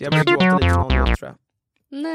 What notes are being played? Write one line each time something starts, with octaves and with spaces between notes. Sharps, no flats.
D#3
F4
F#3
F2
C2
A#1